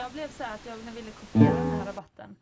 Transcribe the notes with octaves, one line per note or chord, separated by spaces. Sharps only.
A2
D3
E2